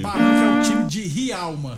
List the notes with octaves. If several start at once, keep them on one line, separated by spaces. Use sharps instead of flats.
A#3 D4